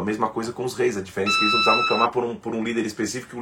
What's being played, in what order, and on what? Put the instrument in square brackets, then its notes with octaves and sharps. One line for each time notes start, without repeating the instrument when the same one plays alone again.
[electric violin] E6